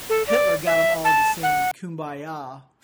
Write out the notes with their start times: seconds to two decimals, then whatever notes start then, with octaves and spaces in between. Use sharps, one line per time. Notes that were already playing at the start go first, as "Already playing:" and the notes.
0.09 A4
0.27 D5
0.66 E5
1.05 A5
1.43 F#5